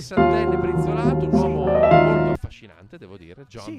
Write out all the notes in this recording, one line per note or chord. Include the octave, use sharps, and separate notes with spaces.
D#2 F4 F5
F#3
D#3
D#2
D#2
F#3
D5
D#5
E5
D#3 F4 F5